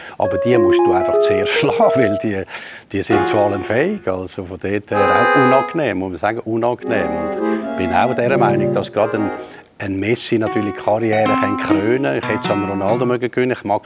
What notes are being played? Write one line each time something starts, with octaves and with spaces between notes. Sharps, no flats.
C#5
F4
G#5
E5
G#4
A#4
E5
F4 F#4 G#4
B3 C4 G#4
G3 C4 F#4 G#4
A3 E4 G4 G#4 C5
A#3 C#4 E5 F5
A#2 C#3 G3
G#4 A#4 C5 D5
C4 D#4 F#4 G#4 A#4
F#4
F#5
C4
D#4
B2
F#3
C#3